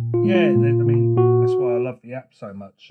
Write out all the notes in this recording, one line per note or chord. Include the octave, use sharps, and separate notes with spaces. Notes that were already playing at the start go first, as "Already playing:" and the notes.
Already playing: A#2
F4
G#3
F4
A#2
A#2
A#2 F#4